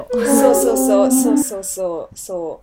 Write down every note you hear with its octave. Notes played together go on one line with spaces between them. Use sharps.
B4
A#4
C#4 B4
A4
G#4
F#4
C4 G4
B3
C4
D4